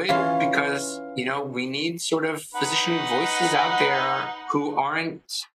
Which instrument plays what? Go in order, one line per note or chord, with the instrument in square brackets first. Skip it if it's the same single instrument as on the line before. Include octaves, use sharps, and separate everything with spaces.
[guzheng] E3 C#4 F4 [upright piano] F5
[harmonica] D#4 B4 [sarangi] F#5